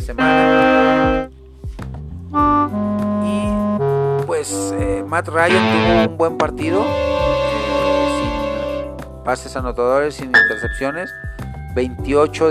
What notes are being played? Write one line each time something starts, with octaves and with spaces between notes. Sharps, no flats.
D#3 C4
D4
G#3
C#3
G2
A2
D4 C5 C#5
G#6 A6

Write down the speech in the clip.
semana. Y pues eh, Matt Ryan tuvo un buen partido, eh, sin pases anotadores, sin intercepciones. 28